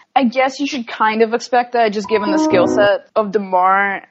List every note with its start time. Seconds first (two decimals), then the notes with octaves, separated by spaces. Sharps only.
2.04 B5
2.27 D#4
2.51 B2
2.67 C4